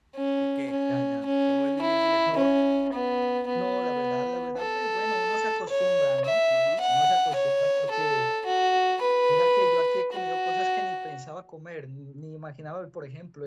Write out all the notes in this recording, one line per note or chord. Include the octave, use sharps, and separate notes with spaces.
C#4
C#4
C#4
E4
C#4
B3
B3
A4
C#5
E5
F#5
C#5
A4
F#4
B4
F#4